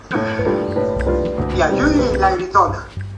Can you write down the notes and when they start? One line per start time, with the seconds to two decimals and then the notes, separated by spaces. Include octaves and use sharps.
0.15 A2
0.39 B4
0.45 G3 D4 F4 A4
0.76 A2 B4
1.06 G3 D4 F4 B4
1.38 D2
1.69 C3 G3
1.99 D2 B4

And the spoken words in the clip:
Ya, Judy la gritona,